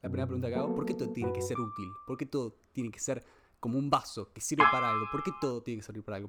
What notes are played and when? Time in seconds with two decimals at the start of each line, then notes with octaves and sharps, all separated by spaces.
0.05 F#2 B2
0.55 F#3 A#3 B3 A4
1.20 F#2 F#4 B4
1.55 D6
4.60 G#5 C6 D6 E6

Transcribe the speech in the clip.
La primera pregunta que hago, ¿por qué todo tiene que ser útil? ¿Por qué todo tiene que ser como un vaso que sirve para algo? ¿Por qué todo tiene que servir para algo?